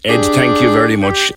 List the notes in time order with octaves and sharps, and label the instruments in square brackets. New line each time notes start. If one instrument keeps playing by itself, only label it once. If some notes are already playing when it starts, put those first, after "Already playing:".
[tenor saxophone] D4 [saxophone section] G4 G#4
[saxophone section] G4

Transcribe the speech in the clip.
Ed, thank you very much.